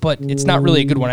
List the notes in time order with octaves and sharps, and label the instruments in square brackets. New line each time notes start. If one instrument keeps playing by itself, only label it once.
[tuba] C#3